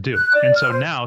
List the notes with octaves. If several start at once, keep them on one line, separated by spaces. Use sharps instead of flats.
F#6
D5
F6
C5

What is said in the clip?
do. And so now,